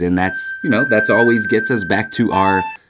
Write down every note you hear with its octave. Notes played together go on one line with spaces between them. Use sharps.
G6
A5